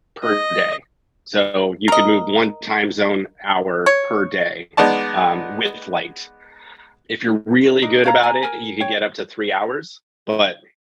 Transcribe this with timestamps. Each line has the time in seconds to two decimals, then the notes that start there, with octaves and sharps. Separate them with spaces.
0.23 D#5
1.88 A#4 D#5
3.86 C#5
4.77 G#3 B3 D#4 D5 A5
7.82 D4 D#4 A#4
8.04 C#5 F5 A#5
8.23 G#5 A#5
8.43 A#4 G#5
8.81 C#5 G5